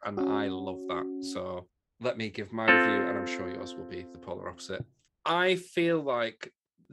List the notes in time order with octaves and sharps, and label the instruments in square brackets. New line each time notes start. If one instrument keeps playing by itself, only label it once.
[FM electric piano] C#4 F#4
[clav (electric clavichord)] C4 F4 A4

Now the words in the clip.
and I love that. So let me give my review, and I'm sure yours will be the polar opposite. I feel like